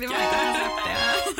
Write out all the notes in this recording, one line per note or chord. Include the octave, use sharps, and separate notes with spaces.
D#4 F#4 G#5 A5
C6
C#5 F5 F6 G#6